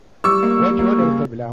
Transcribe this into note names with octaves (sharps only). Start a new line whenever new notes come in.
G3 C#6 E6
A#3
G3
A#3
C#3